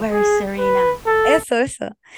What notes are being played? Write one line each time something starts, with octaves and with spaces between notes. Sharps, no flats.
G#4
B4
A4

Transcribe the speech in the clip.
Where is Serena? Eso, eso.